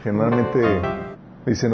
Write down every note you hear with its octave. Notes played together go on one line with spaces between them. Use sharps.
D3 D#3
F#4 A4 C5 D5
F#2 C5 D#5 F5 C#6
C2 F3 G4 E5 D6 G6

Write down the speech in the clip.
generalmente dicen,